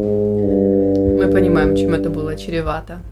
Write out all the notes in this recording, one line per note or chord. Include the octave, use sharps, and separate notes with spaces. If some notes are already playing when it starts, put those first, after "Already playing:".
Already playing: G#2
G2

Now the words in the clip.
Мы понимаем, чем это было чревато.